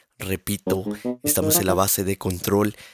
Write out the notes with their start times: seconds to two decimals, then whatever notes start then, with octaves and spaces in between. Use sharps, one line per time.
0.67 F#2
0.86 G#2
1.05 B2
1.24 D3
1.42 D#3
1.54 F3
1.69 F3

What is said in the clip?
Repito, estamos en la base de control.